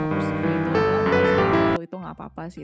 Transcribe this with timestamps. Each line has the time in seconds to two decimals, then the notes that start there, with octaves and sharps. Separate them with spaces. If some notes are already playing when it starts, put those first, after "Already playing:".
Already playing: D#3
0.11 G2
0.43 E3
0.74 G1 A4
1.06 F#2
1.12 B4
1.24 A4
1.38 A1 G4
1.53 E4